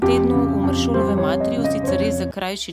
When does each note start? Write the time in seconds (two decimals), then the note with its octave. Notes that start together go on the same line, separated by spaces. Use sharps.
0.02 F2 G4
0.33 C#3
0.63 F2
0.94 G3 C5
1.18 C#5
1.25 F2
1.40 D#5
1.57 C#3
1.64 D#5
1.83 C5
1.87 F2 C#5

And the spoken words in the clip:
tednu v Maršolove matriju, sicer res za krajši